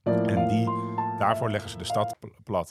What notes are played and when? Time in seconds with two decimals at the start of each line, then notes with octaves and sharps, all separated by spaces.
0.06 A2 F3 A#3 D5
0.37 F5
0.67 C6
0.98 A5
1.29 E5
1.90 F5